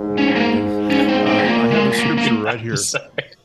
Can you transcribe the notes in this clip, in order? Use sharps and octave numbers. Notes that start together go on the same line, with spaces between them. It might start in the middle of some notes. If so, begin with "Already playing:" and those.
Already playing: G#2
C#4
A#3
C#4
C4
C4
A#2 A#3
G#3
A#3
A#3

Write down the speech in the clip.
Yeah, Daniel. Uh, I have a scripture right here.